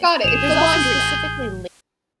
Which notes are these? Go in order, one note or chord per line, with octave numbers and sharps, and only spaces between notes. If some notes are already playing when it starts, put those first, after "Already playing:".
A1 G#4 G6 E7 F7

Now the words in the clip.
Got it. It's There's the also specifically